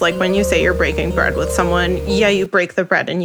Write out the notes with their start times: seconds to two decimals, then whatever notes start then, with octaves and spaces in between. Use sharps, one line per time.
0.04 D5
0.11 F#3 C5
0.22 D#5
0.29 D5
0.36 D2 C5
0.60 D2 A#4
0.85 D3 A#4
1.10 F#3 A#4
1.34 D2 C5
1.42 D5
1.50 C5
1.60 D2 A#4
1.84 D3
2.10 F#3 A#4
2.23 A#4